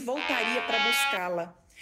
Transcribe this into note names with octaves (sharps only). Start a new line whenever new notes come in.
F2
C#4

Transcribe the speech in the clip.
voltaria para buscá-la.